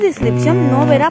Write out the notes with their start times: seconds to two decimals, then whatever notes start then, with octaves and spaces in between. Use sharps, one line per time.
0.23 B2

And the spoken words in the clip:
descripción, no, verá,